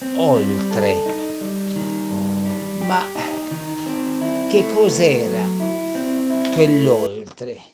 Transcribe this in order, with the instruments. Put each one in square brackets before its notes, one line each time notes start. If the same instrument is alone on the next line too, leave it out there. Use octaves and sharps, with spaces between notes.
[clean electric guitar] C4
G3
A4
D#4
G3
D#3
G2
G3
G4
D#4
D#3
C4
E4
A3
B3
F#3
E4
C4
E4
A3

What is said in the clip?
oltre ma che cos'era quell'oltre?